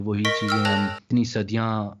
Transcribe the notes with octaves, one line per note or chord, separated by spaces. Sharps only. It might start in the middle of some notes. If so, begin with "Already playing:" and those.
A#4 D#5 C#6 A#6 B6 D7
G5 E6 F6
G#4 C#5 A5 F#6 A#6 F7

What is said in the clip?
وہی چیزیں ہم اتنی صدیاں،